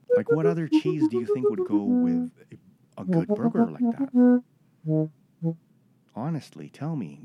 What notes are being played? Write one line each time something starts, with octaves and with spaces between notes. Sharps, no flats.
B4
A#4
G#4
D#4
F#4
D#4
F#4
G#4
G#4
F#4
D#4
B3
F#3
E3
G#3
A#3
A#3
B3
A#3
C#4
B3
D#3
E3